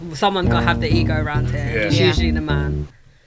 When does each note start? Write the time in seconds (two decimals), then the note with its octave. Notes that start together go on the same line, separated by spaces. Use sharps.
0.43 B1 F#2 A#2
0.90 C2 G#2 A#3
1.34 E1 B2
1.90 A2 C#3 D4
2.17 A#1 D#2 A#3
2.49 D2